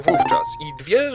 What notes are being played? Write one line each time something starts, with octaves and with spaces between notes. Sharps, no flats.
E5
F5
G5
A5
A#5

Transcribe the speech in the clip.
wówczas. I dwie